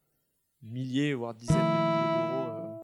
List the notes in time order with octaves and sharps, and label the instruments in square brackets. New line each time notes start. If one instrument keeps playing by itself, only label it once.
[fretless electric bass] D#3 F3 A3 [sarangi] E4